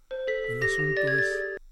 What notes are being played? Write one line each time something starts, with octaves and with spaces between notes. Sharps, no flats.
C5
A4 B6
A4
G4 A#6
G4
D5 A6
G#6
A4
A6
G#4